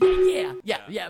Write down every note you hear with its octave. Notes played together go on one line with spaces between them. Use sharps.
F#4